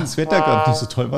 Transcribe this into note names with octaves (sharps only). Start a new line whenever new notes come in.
D#3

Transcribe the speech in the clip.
das Wetter gerade nicht so toll war.